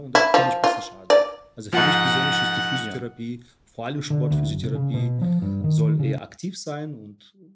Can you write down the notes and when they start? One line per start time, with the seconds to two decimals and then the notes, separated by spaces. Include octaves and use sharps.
0.15 E4
0.34 F3
0.64 F4
1.10 D5
1.73 G#2 F3 F#5
4.10 D3
4.30 D2
4.48 F#1
4.63 C3
4.75 C#3
4.94 B2
5.21 F3
5.42 G2
5.64 D#3
5.99 C#3